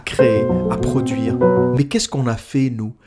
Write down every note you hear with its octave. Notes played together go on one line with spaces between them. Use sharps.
A3 C5
B2
B1
A3
B2
C4
C4
B2
F#3 B4
B2